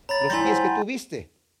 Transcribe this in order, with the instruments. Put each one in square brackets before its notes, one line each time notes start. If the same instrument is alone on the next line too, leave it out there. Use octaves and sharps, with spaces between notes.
[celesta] C#5 [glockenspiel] A#5 B5 A6
[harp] G3 E4 [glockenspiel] G#5 C6 G6 [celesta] A#6
[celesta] C5 F#5 G5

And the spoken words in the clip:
los pies que tú viste,